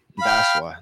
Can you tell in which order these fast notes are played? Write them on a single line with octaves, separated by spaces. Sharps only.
B5 F5 G5 F6